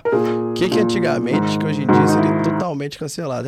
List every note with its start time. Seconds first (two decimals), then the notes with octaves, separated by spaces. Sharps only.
0.05 A#4
0.12 A#2 G#4
0.71 A#2
1.31 G#2 D#3
1.89 G#2 D#3 F#4
2.08 D#4
2.19 E4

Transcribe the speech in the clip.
O que, que antigamente, que hoje em dia seria totalmente cancelado?